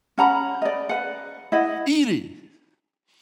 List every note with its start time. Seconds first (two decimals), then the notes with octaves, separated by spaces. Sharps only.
0.18 C#4 F#5 A#5 B5
0.62 D5 D#5
0.89 B4 F#5
1.52 E4 D#5 F#5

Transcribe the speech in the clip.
Ir.